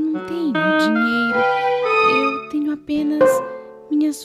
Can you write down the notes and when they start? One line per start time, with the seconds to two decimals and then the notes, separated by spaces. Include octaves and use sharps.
0.14 F#3
0.55 D#4
0.96 F5
1.31 B4 G5
1.85 A4 D#6
3.21 C5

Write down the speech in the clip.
não tenho dinheiro. Eu tenho apenas minhas